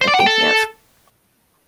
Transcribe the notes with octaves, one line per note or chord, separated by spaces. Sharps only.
C5
D5
F#5
G5
A4